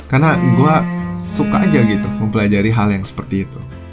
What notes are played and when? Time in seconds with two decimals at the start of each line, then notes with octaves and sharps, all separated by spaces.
0.19 F3
1.29 G#3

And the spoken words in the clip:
Karena gue suka aja gitu mempelajari hal yang seperti itu.